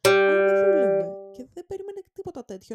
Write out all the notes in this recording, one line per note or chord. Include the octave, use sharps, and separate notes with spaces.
G3